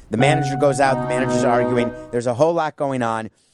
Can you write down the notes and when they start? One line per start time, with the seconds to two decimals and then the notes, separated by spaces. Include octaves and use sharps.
0.18 C#3 F#5
0.83 B2 D#4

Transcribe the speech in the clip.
The manager goes out, the manager's arguing. There's a whole lot going on.